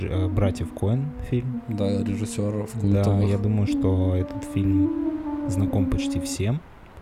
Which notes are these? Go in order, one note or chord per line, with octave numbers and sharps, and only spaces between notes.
D#4
A#3
B3
B3
A#3
A3
A#3
A#3
B3
D4
C#4
D4
C#4
D4
E4
D#4
D4
C#4
C4
C#4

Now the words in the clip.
А, Братьев Коэн фильм. Да, режиссеров культовых. Да, я думаю, что этот фильм знаком почти всем.